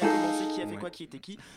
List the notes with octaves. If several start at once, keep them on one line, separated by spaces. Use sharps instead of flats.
D#4 G#4 A4 F5